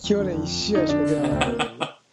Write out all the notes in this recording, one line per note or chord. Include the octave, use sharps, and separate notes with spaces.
F2
D3
F2
F2
F2
D3 D#4
D3 D4
D3
C3
D2 C4
A#3